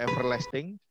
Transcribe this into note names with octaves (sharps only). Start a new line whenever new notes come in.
B4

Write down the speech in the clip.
everlasting,